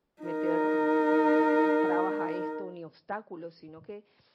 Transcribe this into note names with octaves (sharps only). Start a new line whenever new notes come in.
D#4 A#4